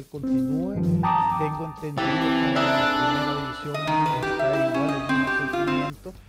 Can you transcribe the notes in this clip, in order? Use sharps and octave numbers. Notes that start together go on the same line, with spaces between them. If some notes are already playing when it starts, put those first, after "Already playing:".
C4
G2 D#3 F3
G5 A5 A#5 D6 D#6
E3 C4 G4 A4
A#3 D4 E4 G#4 A4 F#6
D#5
D#3
B4
G4
E5
E4
C#4
D#5
C4
G4
F4
C4